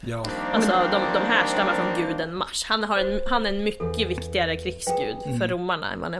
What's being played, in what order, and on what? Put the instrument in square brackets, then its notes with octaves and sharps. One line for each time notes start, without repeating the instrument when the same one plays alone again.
[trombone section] D#3 F3 G3 A#3 C4 D4
[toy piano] F#4 C5
[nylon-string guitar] E2 G#4 B4 [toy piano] A4
[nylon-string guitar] G3 G#4 [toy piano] B4 G5